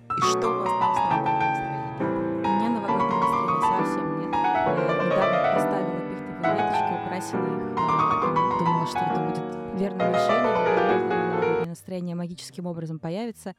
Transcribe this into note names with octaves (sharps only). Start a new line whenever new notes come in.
E6
B2 F#3 A3 C#4 C#6 D#6
C6 D6
A#5 C6
A5 B5
G#5 A#5
C#3 E3 A3 G5 A5
G5 A5
G5 A5
A2 E3 G3 C4
G#5 A#5
D3 G3 A#3 C#4 A5 B5
B5 C#6
A#5 C6
B5 C#6
C6 D6
C#6 D#6
A5 B5
E3 G3 B3 D4
G#5 A#5
F#5 G#5
E5 F#5
D3 F3 A#3 C#4 B4 C#5
A#4 C5
C5 D5
C5 D5
C#5 D#5
D5 E5
D#5 F5
E5 F#5
D#3 G3 B3 D4
A2 E3 G#3 E5 F#5
F#5 G#5
G5 A5
B2 G3 A#3 D4
A#5 C6
C6 D6
C#6 D#6
C#6 D#6
A#2 G3 B3 C6 D6
B5 C#6
A#5 C6
A5 B5
F#5 G#5
D#3 F#3 A#3
B2 G#3 B3 D#5 F5
D#5 F5
D5 E5
A4 B4
A4 B4
G#4 A#4
F4 G4
A2 F#3 A#3 F#4 G#4
F#4 G#4
A4
A#4